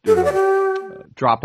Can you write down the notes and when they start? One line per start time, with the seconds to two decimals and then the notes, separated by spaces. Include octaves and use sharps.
0.07 A4
0.16 F#4
0.25 D5
0.34 G4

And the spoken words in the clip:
uh, drop